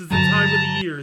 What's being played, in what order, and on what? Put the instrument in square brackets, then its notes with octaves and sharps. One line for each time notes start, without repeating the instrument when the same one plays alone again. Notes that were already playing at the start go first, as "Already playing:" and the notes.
[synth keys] G2 D3 F#3 [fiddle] A5 A#5